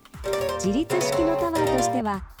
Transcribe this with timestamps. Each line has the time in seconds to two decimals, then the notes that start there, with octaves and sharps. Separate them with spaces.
0.24 A#2 G3 A#3
0.33 D5
0.41 C#5
0.49 C5
0.90 C#3 F#3 A3 C4
1.01 B3
1.12 C4
1.55 A#2 G3 A#3 D4
1.67 D#4
1.78 F4